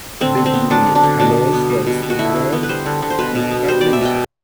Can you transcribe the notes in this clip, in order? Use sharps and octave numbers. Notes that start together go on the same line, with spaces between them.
D3 C4
D3
C4
B3
F#3 D4
D3
D4
D3
B2 D4
B2
B3
G3
B2
B2
F#4
D3 E4
D3
B3
B4
G3 C5
D3
D3
C5
B2 B4
B2
B3
G3 C5
B2 D5
E5
B2 G5